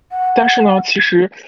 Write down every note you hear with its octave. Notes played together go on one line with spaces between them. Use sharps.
F#5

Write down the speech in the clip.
但是呢，其实，